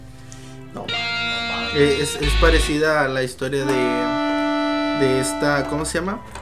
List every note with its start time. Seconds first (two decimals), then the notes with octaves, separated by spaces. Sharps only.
0.89 A#4 F5
2.23 G#1 F#4 A4
3.61 D4 E5